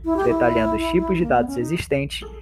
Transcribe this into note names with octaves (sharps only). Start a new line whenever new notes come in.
E4
G4
E4
A#3
B3
C#4
D#4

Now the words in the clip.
detalhando os tipos de dados existentes